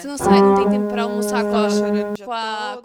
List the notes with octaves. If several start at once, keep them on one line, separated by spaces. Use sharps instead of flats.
G3
G#3